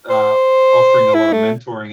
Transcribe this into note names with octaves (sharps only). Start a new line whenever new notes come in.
C5
E4
A3